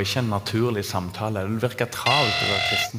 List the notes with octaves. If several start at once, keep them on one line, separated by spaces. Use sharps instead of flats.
E5 F5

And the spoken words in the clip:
ikke en naturlig samtale. Det virker travelt å være kristen,